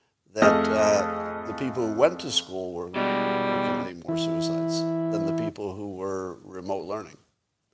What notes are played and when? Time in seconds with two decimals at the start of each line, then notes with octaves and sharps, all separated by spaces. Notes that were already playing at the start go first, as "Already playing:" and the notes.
0.42 F2 A3 G#4 D#5 F6
2.96 B2 G3 G#3
4.09 E3 E4